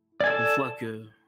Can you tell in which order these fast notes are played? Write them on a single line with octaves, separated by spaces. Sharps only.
D5 G#5 A4 A5